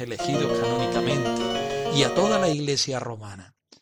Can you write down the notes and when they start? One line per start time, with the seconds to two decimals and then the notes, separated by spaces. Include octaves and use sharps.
0.19 F3 F5
0.34 A#2 D#5
0.49 A#2 C#5
0.64 A#3 A#4
0.79 F3 C5
0.95 A#2 C5
1.10 A#2 D#5
1.25 A#3 F5
1.40 F#3 F#5
1.50 F#5
1.55 C#3 G#5
1.70 C#3 G#5
1.85 A#3
2.00 F#3 D#5
2.16 C#3 C#5
2.25 D#5
2.31 C#3 C#5